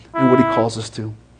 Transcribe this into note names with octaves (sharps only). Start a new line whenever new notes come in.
E4